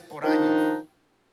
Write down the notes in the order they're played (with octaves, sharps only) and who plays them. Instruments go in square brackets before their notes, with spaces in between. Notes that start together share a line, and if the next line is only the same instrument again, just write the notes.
[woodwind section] D#3 F3 D4 D#4